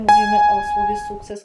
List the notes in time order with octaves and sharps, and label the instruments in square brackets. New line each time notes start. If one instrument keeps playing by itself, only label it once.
[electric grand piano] G#5